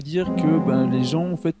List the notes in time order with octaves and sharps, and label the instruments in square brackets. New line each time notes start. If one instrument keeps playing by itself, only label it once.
[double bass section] F3 F#3 G#3 B3 C4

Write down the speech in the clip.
dire que ben, les gens en fait